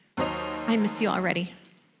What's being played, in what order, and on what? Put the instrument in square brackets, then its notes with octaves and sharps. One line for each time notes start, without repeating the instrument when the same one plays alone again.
[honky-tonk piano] D#2 F#3 C5 C#5 D#5 F7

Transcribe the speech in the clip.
I miss you already.